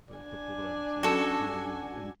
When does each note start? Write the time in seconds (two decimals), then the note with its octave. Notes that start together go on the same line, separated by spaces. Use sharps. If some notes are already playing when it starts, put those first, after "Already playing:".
0.14 D4 G#5
1.03 F#3 C#4 F#4 A4